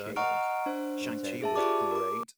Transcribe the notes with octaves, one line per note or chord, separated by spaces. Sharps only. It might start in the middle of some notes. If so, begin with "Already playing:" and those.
D#5 F#5 A#5 C#6 F6 D7
D4 C5
G#4 E5 A5
F4 G4 B4 D5 A5 D6
A#4 D6